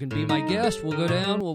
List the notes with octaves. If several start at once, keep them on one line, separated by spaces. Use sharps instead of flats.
A2
D#4
F#2
A4
D#3
B2
G3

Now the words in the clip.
can be my guest. We'll go down, we'll